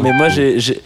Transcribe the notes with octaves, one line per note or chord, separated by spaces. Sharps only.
A5
G5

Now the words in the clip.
Mais moi, j'ai-